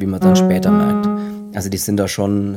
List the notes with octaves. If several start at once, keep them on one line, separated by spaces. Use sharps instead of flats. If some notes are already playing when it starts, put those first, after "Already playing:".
F#3
G#3